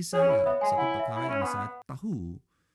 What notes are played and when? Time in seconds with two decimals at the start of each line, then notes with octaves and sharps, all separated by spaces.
0.13 G#4 C#5
0.21 C#4
0.29 E4 C#5
0.46 B3 E5
0.61 G#3 G#5
0.77 E4 F#5
0.99 E5
1.15 E4
1.21 E5
1.29 C#4
1.42 B3 F#5
1.58 F#5